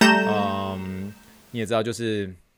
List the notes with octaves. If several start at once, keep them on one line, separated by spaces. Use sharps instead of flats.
G3 A3 A#5 G6 E7